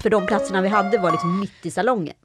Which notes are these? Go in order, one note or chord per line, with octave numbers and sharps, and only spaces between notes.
D#5
C#4
F5
C#6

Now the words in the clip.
För de platserna vi hade var liksom mitt i salongen.